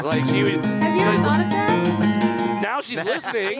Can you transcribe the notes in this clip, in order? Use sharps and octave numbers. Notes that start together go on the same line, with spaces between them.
C3
D#3
C3
G#3
D#4
F3
G#2
G#3
D#4
F3
G#2
G#3
A#2
G#3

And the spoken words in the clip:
Like she would. Have you ever guys, thought of that? Now she's listening.